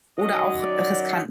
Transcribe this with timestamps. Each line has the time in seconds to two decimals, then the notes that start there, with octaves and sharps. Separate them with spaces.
0.17 F#2 D#3 F#3 D#5
0.61 D5